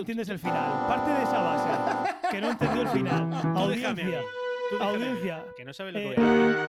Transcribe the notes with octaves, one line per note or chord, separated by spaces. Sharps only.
A#2 G3 B3 C4 D4
D2
C3
E3
E3
B4
D#3 A#3 G4 F#5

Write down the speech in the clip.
entiendes el final. Parte de esa base, que no entendió el final. A Audiencia, mí, tú déjame a mí, audiencia, que no sabes lo que eh, voy a decir. Que